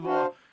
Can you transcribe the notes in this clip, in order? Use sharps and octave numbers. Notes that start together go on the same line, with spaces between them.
D4 F#4 C5 F5